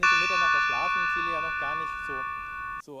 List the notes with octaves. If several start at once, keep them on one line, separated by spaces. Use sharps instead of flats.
C#6 D6 F#6 A6 D7 E7